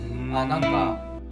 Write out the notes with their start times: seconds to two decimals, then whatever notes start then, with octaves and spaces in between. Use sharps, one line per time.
0.62 E4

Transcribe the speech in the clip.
あ、なんか、